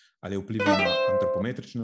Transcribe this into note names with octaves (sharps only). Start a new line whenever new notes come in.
B4
D4
E5
G4
C5